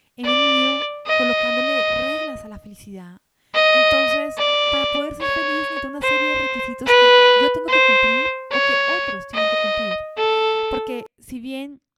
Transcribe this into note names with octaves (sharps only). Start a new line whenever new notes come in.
D5
D#5
D#5
D5
C#5
C5
B4
C5
C#5
D#5
A4